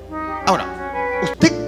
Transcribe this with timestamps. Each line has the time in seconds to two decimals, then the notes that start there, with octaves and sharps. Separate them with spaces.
0.09 D#4
0.25 G4
0.43 C#4
0.59 F#4
0.77 C#4
0.93 B4 G#5
1.10 C#4 G5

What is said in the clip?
Ahora, usted,